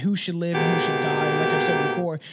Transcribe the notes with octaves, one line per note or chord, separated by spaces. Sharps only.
G#2 B2 A#3 G4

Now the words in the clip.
who should live and who should die. And like I've said before,